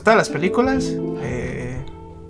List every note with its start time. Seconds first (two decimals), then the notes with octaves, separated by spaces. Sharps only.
0.14 A3
0.29 D4
0.43 A3
0.59 C4
0.73 E3
0.89 A3
1.03 F4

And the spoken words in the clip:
todas las películas, eh,